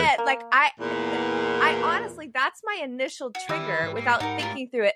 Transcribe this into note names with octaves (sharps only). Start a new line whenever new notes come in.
A#3
E2 A#2
F#4
D#3 E3 G3 E4 B4 E6
G#2
A#3
G#2 D#4 A#4 F#5
A3 F4 G4 A4 A#4